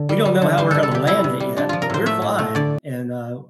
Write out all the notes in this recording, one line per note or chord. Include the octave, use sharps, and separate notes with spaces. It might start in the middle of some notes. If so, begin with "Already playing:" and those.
Already playing: D3
G3
G3
D3
G3 C5
G3 A4
A4
C3 G4
G3 E4
C3
G3
F3 D4
F3 F4
A#4
A2 C5
A3 E5
A2
A3
D3 D5